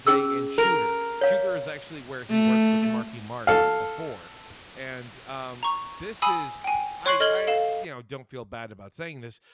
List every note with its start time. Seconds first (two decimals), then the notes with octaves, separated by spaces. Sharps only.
0.07 C#4 G#4 E6
0.58 A#4
1.21 C#5 F5
2.30 A3
3.47 A4 F5
5.63 A#5 C#6
6.22 G#5 B5 D#6 E6
6.64 G5 G#5
7.06 C#5 C6 C#6 F#6 C7 F#7
7.20 A4 D#5 F6 G#6 F#7 G7
7.47 A4 F5 E7